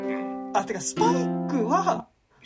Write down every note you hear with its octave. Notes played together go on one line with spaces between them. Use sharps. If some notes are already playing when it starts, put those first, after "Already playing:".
Already playing: G3 C4 G4 B4
F3 C4 E4